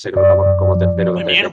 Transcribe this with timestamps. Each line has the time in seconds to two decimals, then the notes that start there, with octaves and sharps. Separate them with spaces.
0.16 F#2 D5
0.46 F#2
0.75 F3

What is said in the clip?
se coloca como, como tercero con un 35